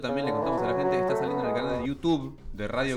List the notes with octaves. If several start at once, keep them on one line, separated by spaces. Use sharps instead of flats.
C#3
D3
E3
F#3
F#3
A3
B3
G#3
B2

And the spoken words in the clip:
también le contamos a la gente, está saliendo en el canal de YouTube de Radio